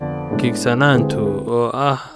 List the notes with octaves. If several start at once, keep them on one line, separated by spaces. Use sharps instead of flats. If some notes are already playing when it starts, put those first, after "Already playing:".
Already playing: F2 D3 F3 B3 D5
A2 G#3 B3 D4
D2 D3 G#3 C4 E4 G#4 B4
A4 C5
G#4 B4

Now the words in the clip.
gigsanaantu oo ah